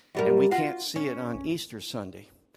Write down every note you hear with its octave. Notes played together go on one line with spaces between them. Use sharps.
F#2 G3 A#4
F4 F#4 F5
C#4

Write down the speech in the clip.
and we can't see it on Easter Sunday,